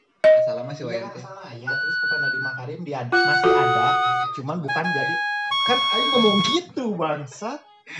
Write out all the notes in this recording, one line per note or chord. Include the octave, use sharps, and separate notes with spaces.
D#5
F#6
F4 F#5 F#6
F4 F#4 A4 D#6
G#5
G#5
C#6